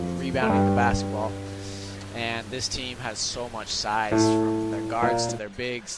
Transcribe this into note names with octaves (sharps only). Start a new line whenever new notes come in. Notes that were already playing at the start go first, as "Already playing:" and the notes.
Already playing: F2 F3
A3
G2 G3
A2 A3
A#2 A#3